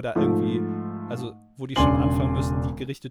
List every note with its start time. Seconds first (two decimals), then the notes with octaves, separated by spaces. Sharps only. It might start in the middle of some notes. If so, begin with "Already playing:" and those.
0.16 G#2 F3 A3
1.76 E1 C#3 D4 G#5 C6 F#7